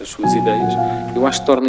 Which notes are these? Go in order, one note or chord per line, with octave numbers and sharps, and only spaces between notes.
B2 F#3 G#5
A#2 F#3 F#5
F5